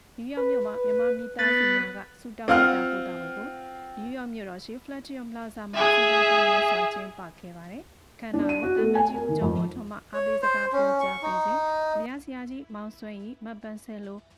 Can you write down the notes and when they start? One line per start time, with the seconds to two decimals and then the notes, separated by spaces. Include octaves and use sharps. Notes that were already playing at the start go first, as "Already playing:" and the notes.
0.37 B4
1.39 B3 B4 A6
2.48 C4 F4 F5 F#5 F6
5.74 G#4 E5
8.33 D4
8.49 D#7
8.63 F#4
8.78 A3
8.95 G#5
9.14 A#4
9.29 D#3
9.41 F2
10.14 C#5
10.42 C5
10.73 C#4
11.00 C#6
11.22 D#4